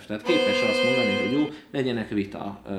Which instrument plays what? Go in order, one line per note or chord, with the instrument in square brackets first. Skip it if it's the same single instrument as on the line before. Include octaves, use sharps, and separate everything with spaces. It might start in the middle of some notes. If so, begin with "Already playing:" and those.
[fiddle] B3 C5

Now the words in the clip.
Tehát képes azt mondani, hogy jó, legyenek vita